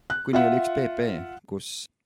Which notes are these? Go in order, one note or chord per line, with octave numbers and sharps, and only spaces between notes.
F#6
F4 E5 F#5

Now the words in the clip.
kuni oli üks PP, kus